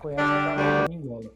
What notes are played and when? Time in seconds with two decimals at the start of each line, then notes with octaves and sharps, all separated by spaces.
0.17 D3 G3 D4
0.56 D2 D3 G3